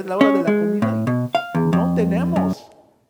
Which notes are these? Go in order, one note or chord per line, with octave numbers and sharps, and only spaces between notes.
C#4
G#3
A2
B2
F5
E2
F2
F#2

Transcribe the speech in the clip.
es la hora de la comida y no tenemos.